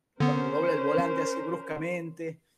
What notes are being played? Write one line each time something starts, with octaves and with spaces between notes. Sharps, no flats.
D3 B3 C#4 A#4 C5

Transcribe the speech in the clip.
cuando dobla el volante así bruscamente.